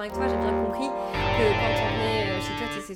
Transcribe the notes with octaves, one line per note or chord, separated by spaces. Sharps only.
D#2 F3 G3 A#3
F#1 A2 D4 A4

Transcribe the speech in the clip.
avec toi, j'ai bien compris que quand on venait chez toi, c'est